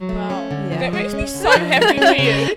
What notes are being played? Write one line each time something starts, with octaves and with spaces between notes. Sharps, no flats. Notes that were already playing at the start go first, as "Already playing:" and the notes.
Already playing: F#3
A3
C#4
D3
F3
G#3
C#4
D3
F3
G#3
C#4
C#3 C#4